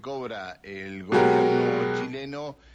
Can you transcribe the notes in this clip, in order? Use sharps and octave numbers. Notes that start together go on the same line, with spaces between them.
B2 F#3 G#3 F#4 G4 A#4